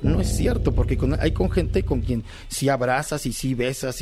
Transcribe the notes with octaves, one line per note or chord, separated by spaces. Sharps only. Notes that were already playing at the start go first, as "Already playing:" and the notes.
E1 A1 G#3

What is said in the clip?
No es cierto, porque con- hay con gente con quien sí abrazas y sí besas